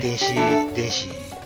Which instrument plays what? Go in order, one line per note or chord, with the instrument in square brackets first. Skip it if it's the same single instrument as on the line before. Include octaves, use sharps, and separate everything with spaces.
[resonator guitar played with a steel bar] G4
E3 A3 D4
A4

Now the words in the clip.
電子、電子。